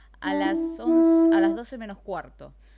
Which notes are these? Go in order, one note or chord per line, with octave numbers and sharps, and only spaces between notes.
D4
E4
E4